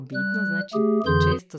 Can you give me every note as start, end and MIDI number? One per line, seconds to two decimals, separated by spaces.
0.14 0.60 55
0.14 0.60 90
0.73 1.00 57
0.73 1.00 67
0.73 1.00 68
1.06 1.31 41
1.06 1.31 50
1.06 1.31 52
1.06 1.31 68
1.06 1.31 84
1.06 1.31 91